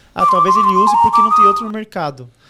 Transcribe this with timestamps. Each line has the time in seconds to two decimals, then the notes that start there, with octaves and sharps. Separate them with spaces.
0.20 D6
0.29 C6
0.36 D6
0.48 C6
0.56 D6
0.64 C6
0.76 C6
0.87 G#5
0.95 A#5
1.13 D6
1.30 D#6